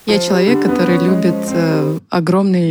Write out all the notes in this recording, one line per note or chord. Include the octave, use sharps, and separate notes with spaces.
F3
G3
D3
B3
C#4
G#3
F3
C4
G3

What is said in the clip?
Я человек, который любит э, огромные...